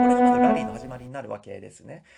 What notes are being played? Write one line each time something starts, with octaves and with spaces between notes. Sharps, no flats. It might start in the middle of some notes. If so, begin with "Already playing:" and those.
Already playing: B3
A3